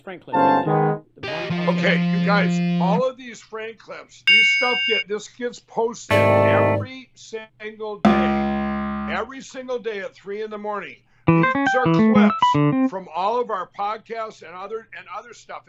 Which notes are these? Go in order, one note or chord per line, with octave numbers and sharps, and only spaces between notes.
G1 G#2 C#4 C5 F5 A5
D#3 G#3 B3
G4 D#5
F3 F4
G6 C#7 F7
C2 G#2 C3 D#3 A3 D5
C#2
E3
C5
C#4
G5
E3
A3
G#3
E6
B5
D3
C4